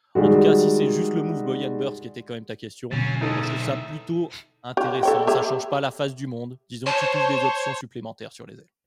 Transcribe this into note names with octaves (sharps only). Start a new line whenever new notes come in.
D#3 G3 G#3 F#4
B2 D3 F#3 C#4 A6
E3 G#3 D#4 A4
B1 E5
G4 C#5
A4 C#5 G5
G4 C#5 E5
C5 C#5 A5